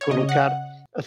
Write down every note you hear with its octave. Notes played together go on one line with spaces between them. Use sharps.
C#5
C#3 D#5
F#5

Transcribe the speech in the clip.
colocar as